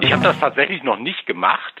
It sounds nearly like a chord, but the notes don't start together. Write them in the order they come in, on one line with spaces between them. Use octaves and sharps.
C3 G#2 F#3 B3 D#3